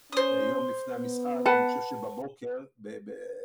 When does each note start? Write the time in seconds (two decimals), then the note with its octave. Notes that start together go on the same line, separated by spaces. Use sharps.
0.12 C#4 C5 D#6
0.95 B3
1.46 B4 F#5 A5